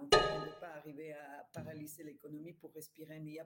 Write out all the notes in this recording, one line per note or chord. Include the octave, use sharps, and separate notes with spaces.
G#4 D5 D#5 G#5 A5